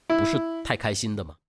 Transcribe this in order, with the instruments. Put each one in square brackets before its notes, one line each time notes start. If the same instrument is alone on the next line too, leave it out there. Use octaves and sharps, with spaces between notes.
[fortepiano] E4